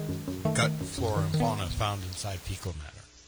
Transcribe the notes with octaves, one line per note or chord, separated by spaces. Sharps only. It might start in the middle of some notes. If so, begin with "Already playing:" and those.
Already playing: D#3 G#3
F#2
F#2
D#3 A3
D#3
F#2
F#2
D#3
D#3
B3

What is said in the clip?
gut flora and fauna found inside fecal matter.